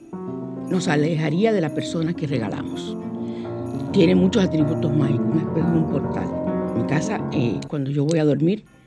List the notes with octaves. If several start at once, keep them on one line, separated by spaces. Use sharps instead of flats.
F#3
C3
C3
C4
F#3
C3
A#3
D#3
D#3
D#4
D#4
D#4
F2
F2
C#4
D#3
F2
F2
F3
A3
A#2
A#1
A#2
A#1
F2
C#3
F1
F2
F1
F2
D#4
A#1
A#1
A#1
A2
A3
F#3
F1
D#2
D#2
F#3
F1
C4
D#4
F#3
C4
C4
D#4
A3
C#2
C#2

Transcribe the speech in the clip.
nos alejaría de la persona que regalamos. Tiene muchos atributos mágicos. Un espejo es un portal. Mi casa, eh, cuando yo voy a dormir,